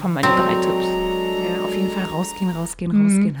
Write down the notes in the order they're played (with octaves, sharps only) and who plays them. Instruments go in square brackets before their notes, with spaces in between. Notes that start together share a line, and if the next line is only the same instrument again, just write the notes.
[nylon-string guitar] F#3 [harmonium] G#3 D4 A4 [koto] C4 [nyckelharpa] A#5